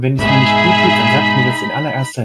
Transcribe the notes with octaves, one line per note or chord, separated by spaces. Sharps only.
G#2 B2 G#3 D#4 G#4 E5 B5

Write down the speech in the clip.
wenn es mir nicht gut geht, dann sagt mir das in allererster